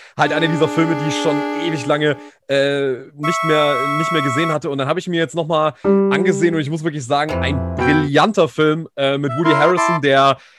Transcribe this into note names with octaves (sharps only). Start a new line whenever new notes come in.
D4 G#4
E5 C#6
G3
F2 C3 E3
B2 B4 E5 G5
E5
E4 A#4 C6
E4 A5 C6 D6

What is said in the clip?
halt einer dieser Filme, die ich schon ewig lange äh, nicht, mehr, nicht mehr gesehen hatte. Und dann habe ich mir jetzt nochmal angesehen und ich muss wirklich sagen, ein brillanter Film äh, mit Woody Harrison, der